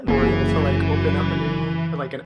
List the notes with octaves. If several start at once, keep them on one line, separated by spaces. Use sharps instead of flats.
F#1 F#2 E3 A#3 G#4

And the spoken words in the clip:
and we're able to like open up a new, like an